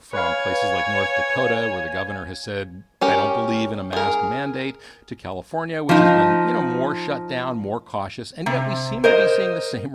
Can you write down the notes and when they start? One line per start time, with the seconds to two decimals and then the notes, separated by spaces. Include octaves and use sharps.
0.13 B4 C#5 F5 G#5
3.01 C#4 G4 A#4
3.93 G#4 A#4
5.89 F3 D#4
8.46 C3
9.04 A#4 C5 D#5